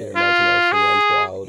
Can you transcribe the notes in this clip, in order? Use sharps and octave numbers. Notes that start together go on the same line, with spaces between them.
F4
G#4